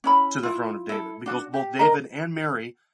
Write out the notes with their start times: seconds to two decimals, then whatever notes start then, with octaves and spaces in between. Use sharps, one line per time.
0.04 C#4 E4 B5
0.43 E4 F4
0.89 E4 A4
1.26 D4 F#4
1.54 G4
1.79 A#4 D#5 A#5